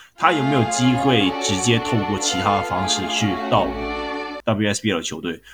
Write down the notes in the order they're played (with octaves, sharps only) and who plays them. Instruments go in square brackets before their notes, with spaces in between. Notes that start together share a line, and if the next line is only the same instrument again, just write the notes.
[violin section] A3 F4 G#4 F5
C#4 F4 G#4
C#4 F#4 A4 D5
D4 F#4 A4
B3 F4 A4 F5
A3 D4 F4 G#4 F5
A3 C#4 F#4
D4 F#4 A4 D5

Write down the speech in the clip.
他有没有机会直接透过其他的方式去到 WSBL 球队？